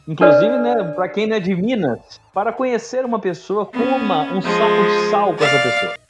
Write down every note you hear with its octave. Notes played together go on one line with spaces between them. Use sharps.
D4 A4 B4 C#5 D5
B3 C#4
F3 G#3
D5 F5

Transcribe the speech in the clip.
Inclusive, né, pra quem não é de Minas, para conhecer uma pessoa, coma um saco de sal com essa pessoa.